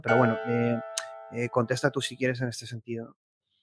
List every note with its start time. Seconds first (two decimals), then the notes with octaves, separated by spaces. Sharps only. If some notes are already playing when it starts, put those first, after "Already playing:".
0.08 A4 E5 G5 F6 F#6 C#7